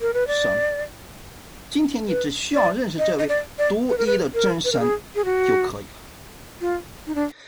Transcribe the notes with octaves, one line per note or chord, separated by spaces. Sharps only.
A#4
B4
D5
B4
D5
D#5
D#5
D5
D5
B4
A#4
B4
A#4
B4
A#4
G#4
G#4
F#4
F4
D#4
D4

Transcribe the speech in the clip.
赦免了。今天你只需要认识这位独一的真神就可以了。